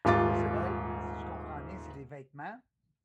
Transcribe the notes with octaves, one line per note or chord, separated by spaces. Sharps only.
D#1 G#2 F4 D6 A6